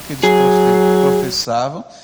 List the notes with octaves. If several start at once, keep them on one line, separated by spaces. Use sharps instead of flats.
F#3 G#4